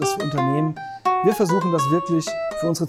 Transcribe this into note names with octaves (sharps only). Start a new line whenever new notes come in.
G4
D#5
F4
G5
F#4
G#5
B4
C5
C#5
E5
D#5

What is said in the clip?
das für Unternehmen? Wir versuchen das wirklich für unsere